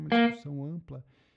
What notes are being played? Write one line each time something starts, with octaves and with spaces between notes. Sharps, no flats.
A#3